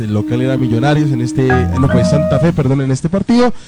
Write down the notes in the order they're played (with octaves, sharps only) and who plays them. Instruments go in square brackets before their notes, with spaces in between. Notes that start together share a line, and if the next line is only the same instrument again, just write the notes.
[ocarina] D#4
[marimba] F2 F3 D#6
[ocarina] C4 [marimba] A#5 D6
[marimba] F3 F#3 A#3 [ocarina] D#5